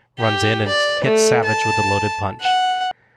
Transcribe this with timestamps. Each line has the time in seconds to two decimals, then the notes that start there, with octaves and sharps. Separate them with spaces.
0.20 G4
0.68 D5
1.04 A3
1.45 A5
2.42 F#5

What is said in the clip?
runs in and hits Savage with a loaded punch.